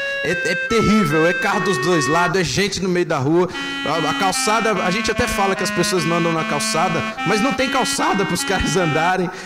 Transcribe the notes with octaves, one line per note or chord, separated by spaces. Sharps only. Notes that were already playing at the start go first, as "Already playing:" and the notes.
Already playing: C#5
C5
A4
C5
F#4
F#4
C#4
C#4
C4
A3
A3
G#3
A3
A3
C4
C#4
D#4
C#4
C4